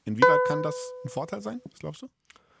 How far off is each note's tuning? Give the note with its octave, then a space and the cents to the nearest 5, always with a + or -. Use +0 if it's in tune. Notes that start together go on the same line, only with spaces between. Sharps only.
B4 +25